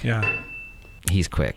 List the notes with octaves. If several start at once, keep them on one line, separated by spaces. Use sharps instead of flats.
E7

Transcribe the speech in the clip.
yeah. He's quick.